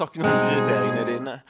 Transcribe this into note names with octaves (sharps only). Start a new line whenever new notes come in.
B2 G3 G#3 C4 D#4 G#4